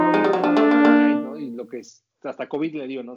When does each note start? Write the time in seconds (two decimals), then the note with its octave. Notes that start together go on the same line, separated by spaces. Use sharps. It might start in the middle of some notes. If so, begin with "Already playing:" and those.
Already playing: F3 D#4
0.14 G#3
0.24 G3
0.33 F#3
0.43 F3 D4
0.57 A3
0.71 A#3
0.85 A#3